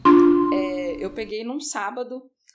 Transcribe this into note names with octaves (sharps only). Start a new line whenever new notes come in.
D4 F4 C6